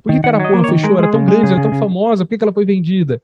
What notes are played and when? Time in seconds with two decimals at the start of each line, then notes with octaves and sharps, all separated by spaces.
0.09 D#3
0.24 D#3 F#5
0.40 F#3 D#5
0.54 A#3
0.64 C#5
0.68 D#3
0.84 G#3 A#4
0.99 G#3 G#4
1.13 C#3
1.28 G#3
1.43 C#3 G#4
1.57 C#3
1.72 C#3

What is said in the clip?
Por que, que Arapuã fechou? Era tão grande, era tão famosa, por que, que ela foi vendida?